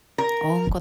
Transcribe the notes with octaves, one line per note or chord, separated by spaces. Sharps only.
A#4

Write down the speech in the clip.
Onko